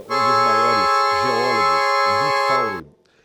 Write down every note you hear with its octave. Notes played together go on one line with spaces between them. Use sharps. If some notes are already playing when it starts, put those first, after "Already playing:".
G#4 A4 C#5 C6 C#6